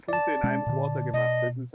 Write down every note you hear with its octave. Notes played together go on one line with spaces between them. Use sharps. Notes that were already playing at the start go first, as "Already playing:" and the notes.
D5 A5
B2 G#3 C#4
A#2 D3
B2 D#5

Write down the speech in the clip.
Punkte in einem Quarter gemacht. Das ist